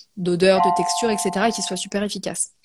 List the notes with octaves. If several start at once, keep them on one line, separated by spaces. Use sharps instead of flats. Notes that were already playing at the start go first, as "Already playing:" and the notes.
F5 F#5 A5 C6